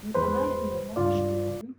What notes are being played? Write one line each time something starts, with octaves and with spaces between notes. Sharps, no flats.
E2 G#3 B4 C5
C#2 G2 F4 D5